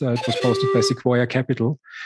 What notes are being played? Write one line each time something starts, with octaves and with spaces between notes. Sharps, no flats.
A5
C5
F5
B4
G4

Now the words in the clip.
Uh, it was posted by Sequoia Capital,